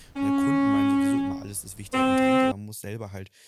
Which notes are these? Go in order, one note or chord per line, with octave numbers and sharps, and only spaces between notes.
C#4
C4